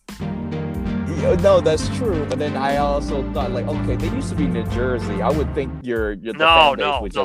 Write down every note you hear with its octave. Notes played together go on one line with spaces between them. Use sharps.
F2 D#3 G3 A#3
F2 D#3 G3 A#3
F2 D#3 G3 A#3
F2 D#3 G3 A#3
G2 D3 A3 C4
G2 D3 A3 C4
G2 D3 A3 C4
G2 D3 A3 C4
A1 A2 G3 D4
A1 A2 G3 D4
A1 A2 G3 D4
A1 A2 G3 D4
G1 G2 F3 A3
G1 G2 F3 A3
G1 G2 F3 A3
G1 G2 F3 A3
D2 C3 D#3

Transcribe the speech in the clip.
No, that's true. But then I also thought, like, okay, they used to be New Jersey. I would think your your no, no, would no.